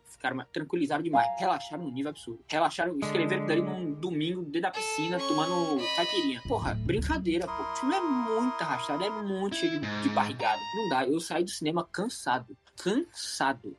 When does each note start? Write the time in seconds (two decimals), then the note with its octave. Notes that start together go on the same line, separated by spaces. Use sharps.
1.13 F5 G#5 A#5
3.02 D3 G#3
4.74 A4
5.16 C#4 C#6
5.79 D#5 B5
6.45 E2 G#2
6.62 D1 A2
6.85 C#3
6.98 D2 F3
7.11 F#3
7.47 E4 A#4 C6 D#6
9.52 E4
9.83 G#2
10.41 A#5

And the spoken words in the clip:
Ficaram mais, tranquilizaram demais. Relaxaram no nível absurdo. Relaxaram, escreveram dali num domingo, dentro da piscina, tomando caipirinha. Porra, brincadeira, pô. O filme é muito arrastado, é muito cheio de, de barrigada. Não dá, eu saí do cinema cansado cansado.